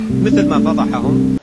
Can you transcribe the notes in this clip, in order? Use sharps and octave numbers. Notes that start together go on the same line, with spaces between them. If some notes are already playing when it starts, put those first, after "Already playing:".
Already playing: A3
C2
D4
A3
A3
C2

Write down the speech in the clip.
مثل ما فضحهم